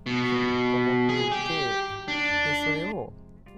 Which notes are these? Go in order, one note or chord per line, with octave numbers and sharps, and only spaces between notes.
B2
G#4
G4
D4